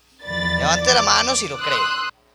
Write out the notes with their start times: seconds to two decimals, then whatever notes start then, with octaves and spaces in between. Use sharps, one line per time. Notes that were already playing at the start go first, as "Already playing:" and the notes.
0.24 E2 F3 D5 B5 A6
0.82 D6
1.56 C6 D#6 E6 F#6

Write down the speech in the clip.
Levante la mano si lo cree.